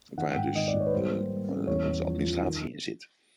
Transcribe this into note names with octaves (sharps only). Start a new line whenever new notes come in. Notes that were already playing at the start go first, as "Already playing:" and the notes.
D#3 F#5
F#5
G#2 G5
D#3 D#5
D5
G#2
C#5
B4
G3 C5
A#3
G3
C#4
E2 C#5
E2
F3
F3
D#3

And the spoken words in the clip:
waar dus uh, uh, onze administratie in zit.